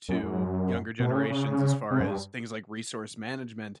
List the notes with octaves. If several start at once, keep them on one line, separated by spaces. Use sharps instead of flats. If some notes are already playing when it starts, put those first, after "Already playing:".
F#2
F#2
B2
C3
C#3
C#3
C3
F#2
G2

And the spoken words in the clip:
to younger generations as far as things like resource management.